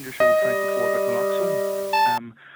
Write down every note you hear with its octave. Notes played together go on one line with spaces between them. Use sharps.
D#5
G3
A5